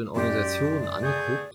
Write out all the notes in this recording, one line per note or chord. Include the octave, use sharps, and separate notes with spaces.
F#2 G4 D5 C6
A3 B3 G#4 G6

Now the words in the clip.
in Organisationen anguckt